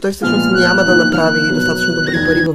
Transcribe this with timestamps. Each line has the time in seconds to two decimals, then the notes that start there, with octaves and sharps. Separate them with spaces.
0.22 A#2 F3 G#3 B3 F4 F6
0.53 F#6
0.85 F#1 F2 D#3 A#3
1.12 F6
1.18 F#6
1.49 B2 F#3 B3
2.06 A#6
2.13 F1 F2 D#3 G#6